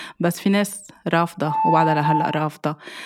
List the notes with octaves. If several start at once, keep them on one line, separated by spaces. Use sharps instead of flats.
A5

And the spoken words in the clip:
بس في ناس رافضة وبعدها لهلأ رافضة.